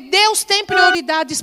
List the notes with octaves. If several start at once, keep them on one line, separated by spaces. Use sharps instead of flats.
G4 F#5